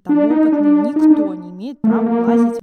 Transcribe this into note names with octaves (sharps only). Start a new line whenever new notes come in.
D4
D#4
D4
D#4
D4
A3
A#3
A3
A#3
A#3